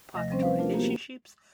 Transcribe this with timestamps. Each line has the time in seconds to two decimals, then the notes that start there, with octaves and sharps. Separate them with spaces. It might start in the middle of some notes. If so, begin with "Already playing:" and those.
0.13 D#2 C3 F3 A3 D#5 A#6
0.30 F3 G3 C4 C#4 C5
0.42 B4 C5 F5
0.59 A3 D4 F4 A#4
0.74 A#3 B3 F#4 G4 A#4